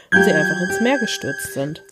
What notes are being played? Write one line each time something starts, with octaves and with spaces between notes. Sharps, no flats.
F#3 F4 G4 G6 G#6
G4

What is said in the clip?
und sie einfach ins Meer gestürzt sind.